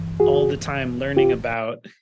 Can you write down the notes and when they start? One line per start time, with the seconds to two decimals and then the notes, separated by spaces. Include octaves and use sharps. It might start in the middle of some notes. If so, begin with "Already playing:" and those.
Already playing: G2 E3
0.20 F#4 G#4
1.17 F4 G4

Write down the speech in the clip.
all the time learning about